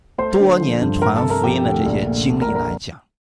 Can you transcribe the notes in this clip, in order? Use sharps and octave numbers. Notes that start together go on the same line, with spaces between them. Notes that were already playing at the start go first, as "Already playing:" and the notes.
A3 C5 C6
D3
F3
G2
A#3 A#4 A#5
A4 A5
C3
A#4 A#5
F3 G4 G5
D2
A#1
A#2
A3
A#4 A#5
A#1
A#4 A#5